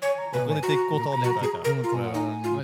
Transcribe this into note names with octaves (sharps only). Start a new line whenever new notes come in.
C#5 G#5
A#5
B4 G#5
G#5
F#4 A#5
F#4
G#4
A#4
F4 A#5
G#5
F#5
D#4 G#5
F4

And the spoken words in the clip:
Donc Ah on était content là, d'être à t'es l'intérieur. content Ouais, d'avoir ouais.